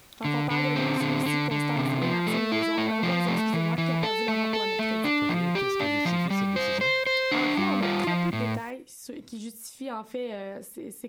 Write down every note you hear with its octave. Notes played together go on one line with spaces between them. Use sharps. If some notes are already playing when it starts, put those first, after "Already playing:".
D3
D3
C4
D3
D3
D3
C3
F3
A3
E4
A3
F3
A3
E3
E3
A4
A3
A4
A3
D4
F3
G4
D4
F3
G3
C5
C5
C5
D4
G3
F4
F3
A2